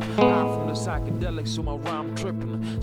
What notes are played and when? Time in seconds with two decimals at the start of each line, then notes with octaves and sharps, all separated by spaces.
0.18 G#3 B3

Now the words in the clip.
High from the psychedelics, so my rhyme tripping.